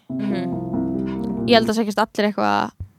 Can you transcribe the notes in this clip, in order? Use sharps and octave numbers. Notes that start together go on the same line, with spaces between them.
C3
F3
C2
C2
G3
A#3
A#2